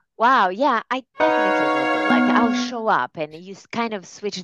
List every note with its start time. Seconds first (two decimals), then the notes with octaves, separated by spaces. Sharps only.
1.20 D#4 B4 C#5 F5 F#5
2.10 B3